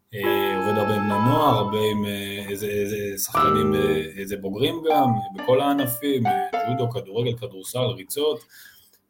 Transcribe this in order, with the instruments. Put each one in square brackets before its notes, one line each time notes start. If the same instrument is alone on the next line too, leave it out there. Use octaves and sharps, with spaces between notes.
[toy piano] F4 D5 [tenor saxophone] A4 [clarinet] G#5
[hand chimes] D#5 B5 [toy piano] E6
[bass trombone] D#2 [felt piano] D6 E6
[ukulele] G5
D4 D5
D5
G4 F#5
A4 F5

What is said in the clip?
עובד הרבה עם בני נוער, הרבה עם איזה, איזה שחקנים, איזה בוגרים גם, בכל הענפים, ג'ודו, כדורגל, כדורסל, ריצות.